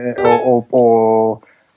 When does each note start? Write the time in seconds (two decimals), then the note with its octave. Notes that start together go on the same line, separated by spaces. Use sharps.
0.18 G4
0.25 A4
0.31 G#5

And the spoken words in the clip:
o, o,